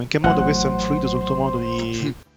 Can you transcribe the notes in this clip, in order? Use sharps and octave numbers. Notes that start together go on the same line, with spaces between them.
A1 F#3 C5 F#5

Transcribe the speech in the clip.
in che modo questo ha influito sul tuo modo di